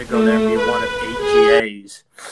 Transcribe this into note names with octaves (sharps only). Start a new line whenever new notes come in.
A3
B4
G#4